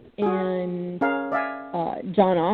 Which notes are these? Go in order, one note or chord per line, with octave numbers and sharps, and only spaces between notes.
F#4 G#4
C#4 G#4 A#4 F5
D5 E5 F5 G#5